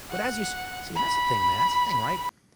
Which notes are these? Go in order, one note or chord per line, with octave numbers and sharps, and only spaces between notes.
F#5
B5